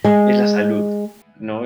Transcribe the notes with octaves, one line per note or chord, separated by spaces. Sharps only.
G#3